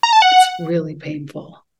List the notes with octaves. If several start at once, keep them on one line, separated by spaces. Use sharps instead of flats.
A#5
A5
F#5